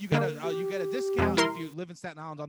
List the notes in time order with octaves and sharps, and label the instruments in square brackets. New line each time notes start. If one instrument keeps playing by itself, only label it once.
[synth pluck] D3 A#3
[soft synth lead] G4
[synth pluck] F2 C3 G#3
E4 A#4 C6